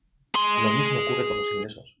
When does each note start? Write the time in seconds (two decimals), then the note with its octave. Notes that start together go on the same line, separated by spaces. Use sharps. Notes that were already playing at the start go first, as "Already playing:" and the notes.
0.35 G#4 C6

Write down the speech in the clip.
Lo mismo ocurre con los ingresos.